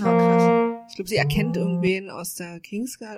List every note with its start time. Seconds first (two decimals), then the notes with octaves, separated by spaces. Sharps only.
0.05 F3 A#3
1.17 C#3
1.25 D3
1.35 D#3
1.44 E3
1.53 F3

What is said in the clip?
Oh, krass. Ich glaube, sie erkennt irgendwen aus der Kingsguard.